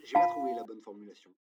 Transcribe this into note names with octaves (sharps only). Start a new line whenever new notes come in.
F4 F5 A5